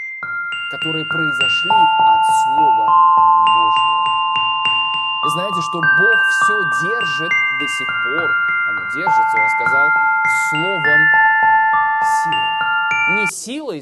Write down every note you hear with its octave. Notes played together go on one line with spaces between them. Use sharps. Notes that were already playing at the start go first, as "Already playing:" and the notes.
Already playing: C7
F6
F7
F7
F6
F7
A5
A5
A5
A5
C6
A5
F7
F7
F7
F7
F7
F7
D6
D6
G6
F7
D6
D6
F7
C7
F7
F6
F6
C7
F6
A5
C7
F6
A5
C7
F7
A6
A5
A5
D6
A5
F7
F6
D7